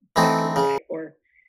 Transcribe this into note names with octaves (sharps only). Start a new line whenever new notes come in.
E3 A3 C4 D#4
C#3